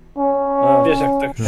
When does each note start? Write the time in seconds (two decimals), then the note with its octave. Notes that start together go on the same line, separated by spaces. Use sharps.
0.18 C#4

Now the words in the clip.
A, wiesz jak tak...